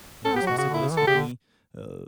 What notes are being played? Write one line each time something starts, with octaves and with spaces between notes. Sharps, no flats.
C#4 A4
B3 G4
F#3
F#4
B2
C#3 F#4
D3
E4
C#3
E3
D3 A4
C#3 G4
D3